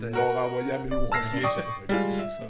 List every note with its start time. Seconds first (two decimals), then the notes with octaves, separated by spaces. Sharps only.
0.13 F#4 A#4 F#5
0.91 D5
1.12 A5 E6 F6 A#6 C7
1.43 D5 G5 C#6 D#6
1.89 G3 G#3 F4
2.19 E5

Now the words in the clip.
Ils euh, l'ont renvoyé à Milwaukee. Ben Wilson.